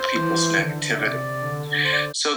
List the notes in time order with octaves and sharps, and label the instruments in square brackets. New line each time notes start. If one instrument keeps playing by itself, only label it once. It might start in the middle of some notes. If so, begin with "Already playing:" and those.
Already playing: [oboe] C5
[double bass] E3
D3
[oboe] E5
[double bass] C3 [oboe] D5
[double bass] D3
[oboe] C5
D5